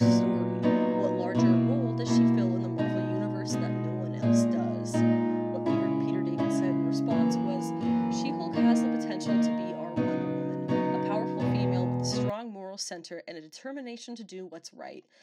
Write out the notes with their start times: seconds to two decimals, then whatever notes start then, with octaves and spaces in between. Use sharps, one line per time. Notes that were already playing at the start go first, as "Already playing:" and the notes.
Already playing: A#2 F#3 B3 D#4
0.63 A#2 F#3 B3 D#4
1.35 B2 A#3 E4
2.06 B2 A#3 E4
2.78 B2 G#3 D#4
3.50 B2 G#3 D#4
4.22 A#2 G#3 D#4
4.94 A#2 G#3 D#4
5.66 C#3 G#3 C#4 E4
6.38 C#3 G#3 C#4 E4
7.10 F#2 E3 A#3
7.81 F#2 E3 A#3
8.53 D#3 A#3 D#4
9.25 D#3 A#3 D#4
9.96 C#3 F#3 B3 D#4
10.68 C#3 F#3 B3 D#4
11.40 E2 B2 G#3 B3
12.12 B2 G#3 B3